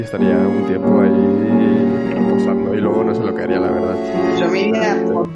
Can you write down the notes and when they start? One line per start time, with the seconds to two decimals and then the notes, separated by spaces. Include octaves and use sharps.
0.17 A#2 G3 A#3 C#4
0.82 A#2 G3 A#3 C#4
1.50 A#2 G3 A#3 C#4
2.16 A#2 G3 A#3 C#4
2.81 F3 A3 C#4 F#4
3.47 F3 A3 C#4 F#4
4.14 F3 A3 C#4 F#4
4.79 F3 A3 C#4 F#4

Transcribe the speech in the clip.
estaría un tiempo ahí reposando y luego no sé lo que haría, la verdad. Yo me iría por